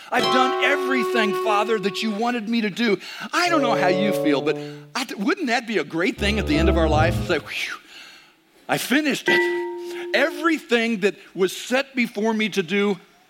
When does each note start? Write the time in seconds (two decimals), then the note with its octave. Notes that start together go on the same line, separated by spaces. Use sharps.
0.19 F#4 E5 G5 C6
3.48 D3 C#5
6.17 D2
6.51 C#2 E4
6.89 A#1 G#2
9.28 F4